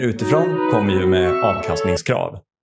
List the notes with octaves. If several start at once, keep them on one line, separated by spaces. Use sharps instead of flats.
F#3 D#4
D#4 B4
C4 F#4
E5 C#6
A4 C#5